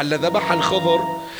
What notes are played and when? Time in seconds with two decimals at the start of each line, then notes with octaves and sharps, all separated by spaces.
0.16 F#2 E3 E4 F5 A#5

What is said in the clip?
اللي ذبح الخضر.